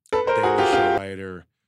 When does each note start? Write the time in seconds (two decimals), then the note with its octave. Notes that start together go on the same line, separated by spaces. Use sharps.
0.13 A4 B4
0.27 A#4 C5
0.43 F#4 G#4
0.58 F4 G4
0.72 F4 G4